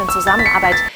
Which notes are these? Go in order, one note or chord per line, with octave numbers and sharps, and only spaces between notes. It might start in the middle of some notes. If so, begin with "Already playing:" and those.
Already playing: C#6
E6
A6
B6
C#7
B6
A6